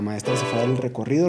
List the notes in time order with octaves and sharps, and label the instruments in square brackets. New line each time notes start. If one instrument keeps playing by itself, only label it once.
[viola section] D3 A3 E4 G4 C#5 [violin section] B4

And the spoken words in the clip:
maestra se fue a dar el recorrido,